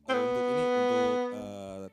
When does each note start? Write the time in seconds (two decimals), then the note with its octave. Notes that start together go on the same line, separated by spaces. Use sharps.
0.09 C4
0.13 B3